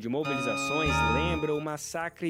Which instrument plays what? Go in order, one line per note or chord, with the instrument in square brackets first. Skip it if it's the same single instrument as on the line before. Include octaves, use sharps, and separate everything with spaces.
[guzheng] C#3 [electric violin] D#6
[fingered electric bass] D#2 [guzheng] A#4 D5 G#5